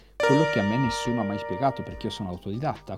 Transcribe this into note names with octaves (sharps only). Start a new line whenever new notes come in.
A#4 D5